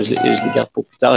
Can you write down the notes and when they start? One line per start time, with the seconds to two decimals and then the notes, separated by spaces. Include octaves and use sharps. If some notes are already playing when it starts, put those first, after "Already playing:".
Already playing: A#2 F3 G#3 C#4
0.16 F#5
0.27 F5
0.42 B4